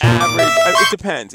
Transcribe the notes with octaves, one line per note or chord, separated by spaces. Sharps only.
A#2
D6
E5
C6 C#6 G6